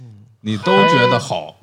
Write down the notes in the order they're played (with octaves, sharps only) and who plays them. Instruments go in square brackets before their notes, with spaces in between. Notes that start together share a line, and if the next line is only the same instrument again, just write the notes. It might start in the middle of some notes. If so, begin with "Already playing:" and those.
[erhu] B4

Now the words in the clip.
你都觉得好。